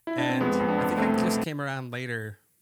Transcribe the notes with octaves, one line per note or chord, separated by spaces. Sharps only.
E4
D4
C4
F2 G#3 B3
F2
B3 D4
F2
B3
C2 A3 C4
B2